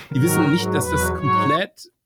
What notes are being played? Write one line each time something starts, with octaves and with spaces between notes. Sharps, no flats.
G#2 D#3 F#3 A#4
G#2 F#3
E2 B2 F#3 B4
G#2 F#3 C#5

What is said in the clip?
die wissen nicht, dass das komplett